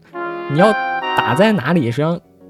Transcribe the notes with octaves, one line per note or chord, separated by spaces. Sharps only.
G#3 C#4 F4
C4 F4 G5
C4 D#4 F#4 A#5